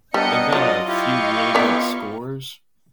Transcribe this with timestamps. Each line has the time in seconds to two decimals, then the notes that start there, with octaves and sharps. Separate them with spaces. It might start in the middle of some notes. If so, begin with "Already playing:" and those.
0.14 G3 B3 D4 D#4 D#5 C#7
0.53 F#3 F4 D5 D#5
0.88 E4 F4 G4 D#5 F5 C#6
1.55 B3 D5